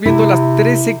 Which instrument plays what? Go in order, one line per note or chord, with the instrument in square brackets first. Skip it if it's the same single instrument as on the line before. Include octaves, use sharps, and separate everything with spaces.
[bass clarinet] C3 [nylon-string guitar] E4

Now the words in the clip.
viendo las 13